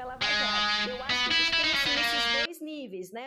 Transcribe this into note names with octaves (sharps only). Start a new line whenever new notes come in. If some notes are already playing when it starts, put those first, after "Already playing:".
G#3
B3
E4
E4
D#4
C#4
B3
A#3